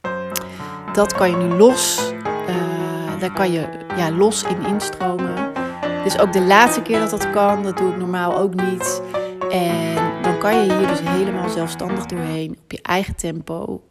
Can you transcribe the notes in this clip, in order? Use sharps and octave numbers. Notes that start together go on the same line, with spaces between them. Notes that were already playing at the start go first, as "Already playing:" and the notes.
F#2 C5
F#2
D3
F#2
C5
A2 C#5
C#5
A2
C#5
F3 C5
A2 B4
D#3 G#4
F#3
F#3
G2
E3
E3
G2 G4
G2
F2 G#4
G#4
D#3
G4
F#3 F#4
C4
D#3
C#4
F2 C4
F2 D4
F2
F3
E3 D#4
E3 E4
G2 G4
G2 G#4
A#2 G#4
F#3
F#3 F#4
A#2 G4
C5
F#3 C#5
F#3 D5
F#3 C#5
A2
E3 A4
E3 G#4
E3 F#4
D#4
E3 C#4
D4
E2 C#4
A#3
E3
A3
E2
E2 A#3
B3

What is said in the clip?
dat kan je nu los, uh, daar kan je ja, los in instromen. Dus ook de laatste keer dat dat kan, dat doe ik normaal ook niet. En dan kan je hier dus helemaal zelfstandig doorheen, op je eigen tempo.